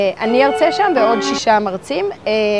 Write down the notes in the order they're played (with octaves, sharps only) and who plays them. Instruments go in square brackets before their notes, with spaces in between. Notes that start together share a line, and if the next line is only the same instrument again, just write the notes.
[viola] A4 F#5
C#4 G4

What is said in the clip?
אני ארצה שם ועוד שישה מרצים, אה,